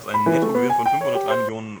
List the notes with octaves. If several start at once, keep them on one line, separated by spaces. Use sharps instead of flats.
B5
E3
A3
B3
G#5
G5
C#5
G4
C5